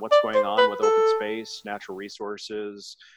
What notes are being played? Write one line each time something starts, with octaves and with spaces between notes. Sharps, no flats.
D5
C5
B4
A4